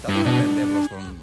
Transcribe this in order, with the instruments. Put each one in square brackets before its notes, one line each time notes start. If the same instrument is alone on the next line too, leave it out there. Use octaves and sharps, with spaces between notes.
[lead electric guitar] G2
[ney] E4
[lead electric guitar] B2 [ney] D4